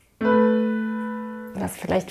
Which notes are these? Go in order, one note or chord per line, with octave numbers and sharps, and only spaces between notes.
A3 B4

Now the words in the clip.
Was vielleicht